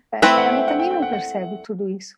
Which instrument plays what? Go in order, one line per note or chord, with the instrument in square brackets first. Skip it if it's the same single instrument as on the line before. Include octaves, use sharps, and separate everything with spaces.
[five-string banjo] A3 C4 E4 B4 [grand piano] G5
[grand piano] F#5
E5
F#5
G5
G5
F#5
F#5